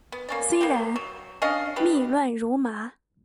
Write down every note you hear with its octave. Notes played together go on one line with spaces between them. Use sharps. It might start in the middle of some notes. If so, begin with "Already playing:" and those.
B3
A#3 C#4 D5
A#3 B3 G4
F#3
C#4 D4 D#5 F5
D4 G4 B4